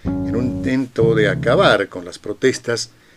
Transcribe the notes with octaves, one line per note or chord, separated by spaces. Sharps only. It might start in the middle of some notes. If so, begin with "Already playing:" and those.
G#1 F#2 C4 C#4
D2 C3 E3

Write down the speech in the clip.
en un intento de acabar con las protestas